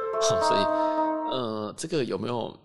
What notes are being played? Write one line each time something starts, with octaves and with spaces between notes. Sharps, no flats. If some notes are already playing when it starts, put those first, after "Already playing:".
Already playing: A4 C5
A3
D#4
D#4
D#4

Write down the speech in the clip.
哈， 所以呃，这个有没有？